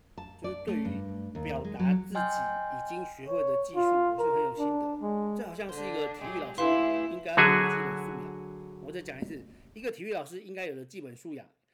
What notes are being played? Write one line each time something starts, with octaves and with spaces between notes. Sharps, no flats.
A5
D5
A3
G2
D#2
G#3
F#3
D#5 G5 G#5 C6 F6 G6
C#5
F4
A#4
D4
G#3
D3 D4 C5
F#3 G#3 G4 G#4
D2 E3 E4 G4 G#4 B4 F5 C6
D3 F#3 F#4 G#4 E5 G#5